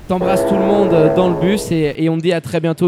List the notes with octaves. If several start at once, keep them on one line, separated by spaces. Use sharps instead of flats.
C#2 A2